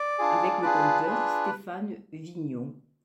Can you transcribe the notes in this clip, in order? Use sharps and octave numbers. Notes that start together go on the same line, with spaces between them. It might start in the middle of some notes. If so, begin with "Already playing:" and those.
Already playing: D5
D4 F4 G#4
D4 F4 G#4 B4
D4 F4 G#4